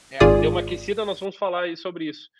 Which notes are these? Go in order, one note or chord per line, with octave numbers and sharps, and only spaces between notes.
G#1 F4 G#4 D5 D#6